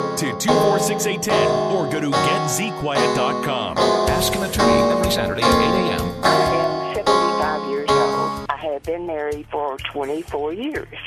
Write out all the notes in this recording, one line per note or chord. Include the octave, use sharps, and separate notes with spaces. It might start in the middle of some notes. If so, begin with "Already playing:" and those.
Already playing: F2 C#3 G#3 C#4
F2 D#3 G#3
F#2 D#3 G#3
D#3 F#3 C#4 F#4
B2 G#3 B3 F#4
F#2 F3 G#3 B3
A#2 G#3 D#4 F#4
F2 F3 A#3 C#4 F4
F#2 D#3 F#3 C#4 F4
F3 G#3 C#4
C#3 G#3 C#4